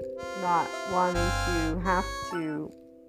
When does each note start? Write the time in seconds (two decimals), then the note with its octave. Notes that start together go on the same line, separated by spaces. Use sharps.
0.18 F4
0.73 E5
1.15 G1 G2 C4 F5 G#5
1.84 C#5
2.31 A5 E6 F#6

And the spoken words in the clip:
not wanting to have to